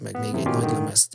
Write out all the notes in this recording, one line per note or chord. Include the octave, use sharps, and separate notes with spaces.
B3
F#2 C3 E3
B2 D#3 C#4 F4 G4
G2 D3 D#3